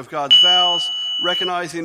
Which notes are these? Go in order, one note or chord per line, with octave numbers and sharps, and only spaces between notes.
F#7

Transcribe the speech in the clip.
of God's vows, recognizing